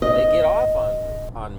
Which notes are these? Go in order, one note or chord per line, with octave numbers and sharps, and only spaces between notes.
D#5